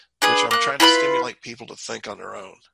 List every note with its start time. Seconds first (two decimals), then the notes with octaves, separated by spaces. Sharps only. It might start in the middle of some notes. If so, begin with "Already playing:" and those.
0.22 D4 G#4 B4
0.51 A#3 F#6
0.80 E4 F4 B4 B5